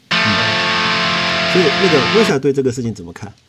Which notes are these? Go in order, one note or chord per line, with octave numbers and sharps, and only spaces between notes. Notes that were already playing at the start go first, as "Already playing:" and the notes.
F3 A3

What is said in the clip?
嗯，所以那个为啥对这个事情怎么看？